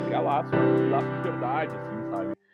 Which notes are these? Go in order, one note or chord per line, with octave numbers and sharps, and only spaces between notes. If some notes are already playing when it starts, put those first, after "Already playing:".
Already playing: C3 E3 G3 D4 G4
C3 E3 G3 D4 G4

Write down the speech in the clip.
Criar laço e laço de verdade, assim, sabe?